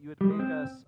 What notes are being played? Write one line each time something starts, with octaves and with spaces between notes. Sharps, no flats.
G3
G#3
C4